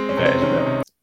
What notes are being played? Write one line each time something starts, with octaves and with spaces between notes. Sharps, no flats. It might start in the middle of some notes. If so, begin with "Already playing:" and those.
Already playing: G#3 C4
C#4
C3
C4
D#3 C#4
D#4
C3